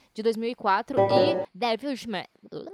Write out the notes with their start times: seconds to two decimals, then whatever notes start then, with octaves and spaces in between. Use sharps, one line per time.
0.97 G3
1.10 G3
1.16 F#3